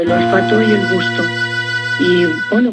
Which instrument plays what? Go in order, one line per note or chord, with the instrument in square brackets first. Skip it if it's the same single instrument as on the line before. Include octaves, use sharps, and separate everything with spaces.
[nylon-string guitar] A#2 F4 [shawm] B4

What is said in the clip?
el olfato y el gusto. Y bueno,